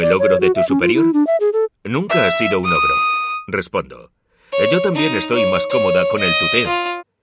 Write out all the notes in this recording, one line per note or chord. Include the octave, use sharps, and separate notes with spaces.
D5
C#5
F#4
E5
C#4
F4
E4
D4
E5
G#4
A4
E5
D#6
C#5
D#4
C#5
C#5
D#5
F4